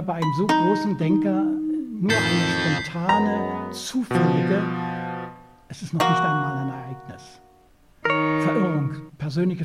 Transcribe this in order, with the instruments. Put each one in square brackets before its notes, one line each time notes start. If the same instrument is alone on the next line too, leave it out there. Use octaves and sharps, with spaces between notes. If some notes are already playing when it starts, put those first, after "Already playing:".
[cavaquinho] B5
D#4
[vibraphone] D#4
[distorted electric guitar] F2 A4 [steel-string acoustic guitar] A2 D#3 [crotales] G6 B6 C7
[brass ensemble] F#2 G#3 B3 [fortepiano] A#5
[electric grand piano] B2 F3
[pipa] A#3 F#4
[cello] D#3 [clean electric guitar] A#4 C#5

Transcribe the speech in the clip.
bei einem so großen Denker nur eine spontane, zufällige, es ist noch nicht einmal ein Ereignis, Verirrung, persönliche